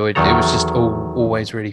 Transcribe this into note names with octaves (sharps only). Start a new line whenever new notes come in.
E2 D#3 F#3 A4 A#5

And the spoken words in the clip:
were. It was just all always really